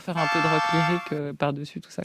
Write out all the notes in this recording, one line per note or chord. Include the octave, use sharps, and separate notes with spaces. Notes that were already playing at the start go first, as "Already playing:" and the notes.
F5 A5 C#6 D6 E6 G6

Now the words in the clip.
faire un peu de rock lyrique euh, par-dessus tout ça.